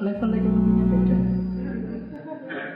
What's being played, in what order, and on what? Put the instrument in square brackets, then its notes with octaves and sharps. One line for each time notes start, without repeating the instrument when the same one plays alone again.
[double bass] B1 F#3